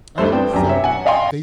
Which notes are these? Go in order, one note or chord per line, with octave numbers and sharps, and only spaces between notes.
G2 A3 C5
B3 C4 D4 G5
F#2 G4 A#5
C#5 E5
F#5 G#5
D5 D#5 F5 G5 G#5 C6